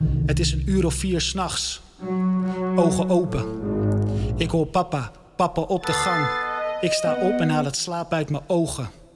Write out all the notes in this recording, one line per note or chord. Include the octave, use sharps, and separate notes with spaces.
C2 D3 D#3
F#3
F#3
A2
G#1
A#1
B3 A4 B4 A6 C7
D#5
B3 F#5